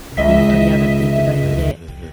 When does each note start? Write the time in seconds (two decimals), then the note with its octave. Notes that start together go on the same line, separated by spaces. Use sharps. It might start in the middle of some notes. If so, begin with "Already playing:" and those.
0.17 C#2 D#5 E5 B6